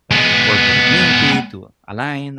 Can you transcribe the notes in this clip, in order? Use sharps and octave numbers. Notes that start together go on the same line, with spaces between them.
G#3 B3